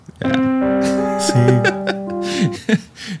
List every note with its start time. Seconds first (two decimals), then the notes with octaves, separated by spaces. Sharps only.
0.24 C4
0.61 G3
0.98 G#4
1.35 G3
1.71 G3
2.07 F4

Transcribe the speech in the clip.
Ya. Sí.